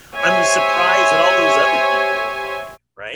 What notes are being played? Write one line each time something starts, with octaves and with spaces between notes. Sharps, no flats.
G4 C5 C#5 E5 G#5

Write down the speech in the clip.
I was surprised that all those other people were fine, right?